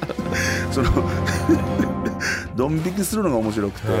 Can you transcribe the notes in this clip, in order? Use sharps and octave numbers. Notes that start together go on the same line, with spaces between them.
F#1 D#2 C#3 F3 G3 C4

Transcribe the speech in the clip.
そのドン引きするのが面白くて「はい。